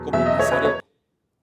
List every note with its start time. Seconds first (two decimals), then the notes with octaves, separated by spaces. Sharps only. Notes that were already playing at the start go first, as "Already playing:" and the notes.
Already playing: E2 B2 F#3
0.13 E2 B2 F#3 E5
0.26 D#5
0.39 C#5
0.52 B4
0.65 C#5